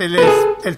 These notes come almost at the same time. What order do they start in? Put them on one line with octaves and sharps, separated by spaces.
B4 A4 G#4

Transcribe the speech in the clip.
el, el